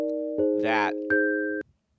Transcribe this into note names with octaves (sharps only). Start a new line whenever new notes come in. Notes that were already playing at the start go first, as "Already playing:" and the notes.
Already playing: D#4 A#4 D5
D#4 G#4 C5
D#4 G#4 C5 G6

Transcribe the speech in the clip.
that